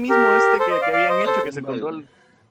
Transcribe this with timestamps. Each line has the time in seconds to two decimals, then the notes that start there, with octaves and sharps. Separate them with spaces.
0.09 G4 A#4
0.60 A4 C5
0.70 C5 D#5
0.81 D5 F5
0.92 D5 F5
1.09 C5 D#5
1.26 A4 C5